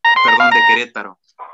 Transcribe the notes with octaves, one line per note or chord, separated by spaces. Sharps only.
A#5
C6
A#5
F5
A#5